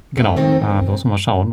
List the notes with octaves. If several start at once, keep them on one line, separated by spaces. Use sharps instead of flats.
F2 A3
D#3 C4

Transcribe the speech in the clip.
Genau. Äh, da muss man mal schauen.